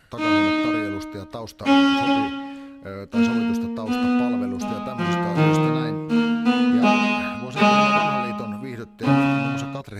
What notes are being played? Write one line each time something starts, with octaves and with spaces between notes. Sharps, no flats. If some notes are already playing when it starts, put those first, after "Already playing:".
D#4
C#4
A#3
B3
G#3
F3
D#3
A#3
B3
G#3
G#3
C#3